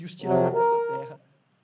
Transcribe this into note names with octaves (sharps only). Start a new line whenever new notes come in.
F2 C3 F#3
A#4